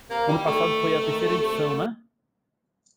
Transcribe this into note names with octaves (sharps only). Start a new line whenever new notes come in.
C3 A#3
D#3 G3
D2 A3
D#3
C3
D#3
D2
C3
D3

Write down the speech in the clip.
Ano passado foi a terceira edição, né?